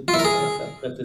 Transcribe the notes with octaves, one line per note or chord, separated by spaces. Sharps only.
F4
E4
A#4
G#4